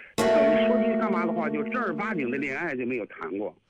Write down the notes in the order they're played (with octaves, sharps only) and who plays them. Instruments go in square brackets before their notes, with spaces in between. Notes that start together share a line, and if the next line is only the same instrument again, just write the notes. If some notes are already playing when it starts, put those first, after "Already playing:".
[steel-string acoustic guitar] A3 A#3 F#4